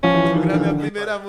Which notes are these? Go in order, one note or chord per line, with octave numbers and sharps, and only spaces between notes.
F3 C#4
E3
E3
D#3
D3
D3